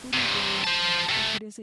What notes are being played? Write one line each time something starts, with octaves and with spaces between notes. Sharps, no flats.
G2 C3
C5 A5
C3 A3